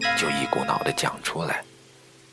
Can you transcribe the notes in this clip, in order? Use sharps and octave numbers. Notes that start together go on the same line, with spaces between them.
F5 B5 E6 G#6 A#6 D#7